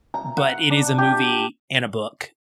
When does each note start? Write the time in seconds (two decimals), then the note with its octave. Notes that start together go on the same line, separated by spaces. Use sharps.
0.14 A#5
0.37 F#5
0.70 D4
0.98 G4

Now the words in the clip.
but it is a movie and a book.